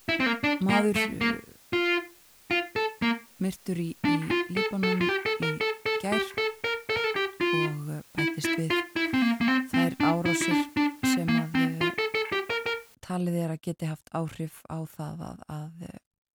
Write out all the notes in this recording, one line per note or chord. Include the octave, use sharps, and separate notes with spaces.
E4
C4
A#3
D4
A#3
A3
A#3
F4
F4
A4
A#3
D4
F4
A4
A4
F4
G4
A4
A#4
A4
A4
G4
A4
A#4
A4
A#4
A4
G4
F4
E4
E4
F4
E4
C4
A#3
A#3
C4
C4
D4
E4
E4
D4
D4
C4
A#3
C4
F4
A4
A4
G4
A#4
A#4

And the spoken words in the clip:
maður myrtur í, í Líbanon í gær og eh, bætist við þær árásir sem að talið er að geti haft áhrif á það að, að